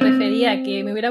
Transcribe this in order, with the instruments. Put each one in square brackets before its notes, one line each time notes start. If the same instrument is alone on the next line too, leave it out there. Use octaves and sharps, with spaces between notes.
[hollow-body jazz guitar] C4